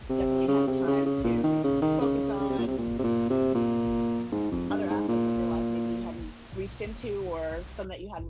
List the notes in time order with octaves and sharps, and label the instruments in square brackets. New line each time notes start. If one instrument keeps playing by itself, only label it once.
[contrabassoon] C3
C#3
C3
C#3
C#3
A#2
D#3
C#3
D#3
C#3
C#3
C3
A#2
C3
A#2
C3
A#2
C3
A#2
G#2
F2
G2
G#2
A#2